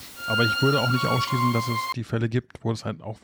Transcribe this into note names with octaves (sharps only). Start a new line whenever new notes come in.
F6
C#6
C6